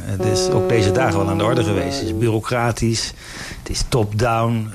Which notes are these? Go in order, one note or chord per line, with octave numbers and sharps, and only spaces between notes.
F#3
E3
C#3
A2